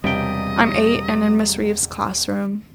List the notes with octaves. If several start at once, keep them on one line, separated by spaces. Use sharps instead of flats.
E1 C#2 C3 G3 D#5 G5 B6